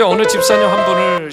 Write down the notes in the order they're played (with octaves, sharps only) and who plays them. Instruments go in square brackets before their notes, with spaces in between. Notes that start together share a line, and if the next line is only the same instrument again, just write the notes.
[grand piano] A4
B4
C5
[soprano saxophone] C5 [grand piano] D#5
[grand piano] E5